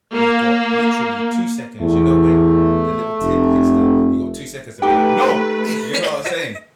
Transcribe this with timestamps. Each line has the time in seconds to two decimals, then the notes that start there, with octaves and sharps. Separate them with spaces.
0.13 A#3
1.81 E2 A3
3.21 F1
4.82 A3 D#4 G4 B4 G5